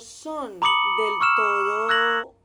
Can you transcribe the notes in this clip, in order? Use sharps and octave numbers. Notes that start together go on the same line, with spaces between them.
A#5 B5 D6 D#6 C#7 F#7
C#6 E6 F6 E7
E6 F#6 G#6 A#6 F#7